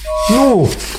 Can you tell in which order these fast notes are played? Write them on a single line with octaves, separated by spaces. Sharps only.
D#5 C#6 B5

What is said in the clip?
Ну,